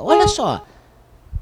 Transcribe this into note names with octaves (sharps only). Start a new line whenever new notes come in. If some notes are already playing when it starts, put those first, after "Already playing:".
G#4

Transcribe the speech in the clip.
Olha só.